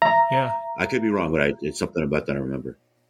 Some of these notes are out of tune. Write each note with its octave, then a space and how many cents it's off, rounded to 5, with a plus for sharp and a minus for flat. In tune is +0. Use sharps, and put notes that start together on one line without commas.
E5 +30 A#5 +0